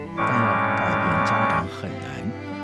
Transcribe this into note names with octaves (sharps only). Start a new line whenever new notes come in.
A2 G3 G#3 C#4 C#5 D6